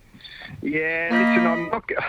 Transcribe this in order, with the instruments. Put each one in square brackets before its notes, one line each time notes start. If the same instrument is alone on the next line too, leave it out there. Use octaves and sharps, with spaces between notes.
[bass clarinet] A#3 [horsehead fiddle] D#5 B5